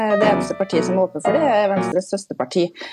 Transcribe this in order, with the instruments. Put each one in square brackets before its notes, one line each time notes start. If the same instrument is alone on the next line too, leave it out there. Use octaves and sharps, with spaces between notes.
[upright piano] D#5
E2 C#3 F#3 B3 D5 E5
B2 F#3 A3
A2 E3 A3 D#5 F5
A#2 F#3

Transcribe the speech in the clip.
Det eneste partiet som er åpen for det, er Venstres søsterparti.